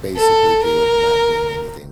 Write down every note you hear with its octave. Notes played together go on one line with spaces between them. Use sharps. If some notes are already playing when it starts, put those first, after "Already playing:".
A4
A#4